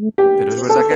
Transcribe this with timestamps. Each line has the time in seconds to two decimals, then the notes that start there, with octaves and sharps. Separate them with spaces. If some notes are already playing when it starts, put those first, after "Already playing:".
0.18 G4
0.69 A4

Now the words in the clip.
pero es verdad que...